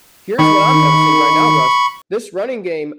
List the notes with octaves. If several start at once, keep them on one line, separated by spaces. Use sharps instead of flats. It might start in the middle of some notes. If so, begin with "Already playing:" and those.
D#3 B5 C#6